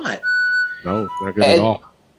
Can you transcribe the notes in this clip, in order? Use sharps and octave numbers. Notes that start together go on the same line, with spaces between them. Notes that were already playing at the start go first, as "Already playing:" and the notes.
F#6
E6
B5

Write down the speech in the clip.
not. No, not good at all.